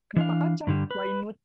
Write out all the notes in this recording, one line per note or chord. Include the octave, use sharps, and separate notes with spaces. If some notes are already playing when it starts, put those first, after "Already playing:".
E3 D4 F5
G2 D3 G3
B4